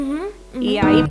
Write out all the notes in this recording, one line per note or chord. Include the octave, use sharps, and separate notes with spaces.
B3 D#4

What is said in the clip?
Y ahí Exacto.